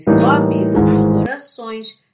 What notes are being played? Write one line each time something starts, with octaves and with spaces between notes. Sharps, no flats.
A2 E3 G3 A#3 D#4
G#1 G#2 E3 G#3